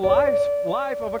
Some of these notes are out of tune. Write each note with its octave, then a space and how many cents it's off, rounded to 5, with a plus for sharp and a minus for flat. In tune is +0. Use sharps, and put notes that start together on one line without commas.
D5 -30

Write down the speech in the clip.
life, life of a